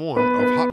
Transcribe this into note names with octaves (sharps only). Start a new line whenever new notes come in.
B3 B4
B3 B4